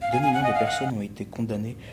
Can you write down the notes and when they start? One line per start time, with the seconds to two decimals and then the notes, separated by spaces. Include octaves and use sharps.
0.02 F5
0.12 G#5
0.23 G#5
0.34 F#5
0.44 D#5
0.54 F5
0.66 F#5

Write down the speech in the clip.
2 millions de personnes ont été condamnées